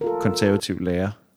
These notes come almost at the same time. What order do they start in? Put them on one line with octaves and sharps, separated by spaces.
A#4 F4 A4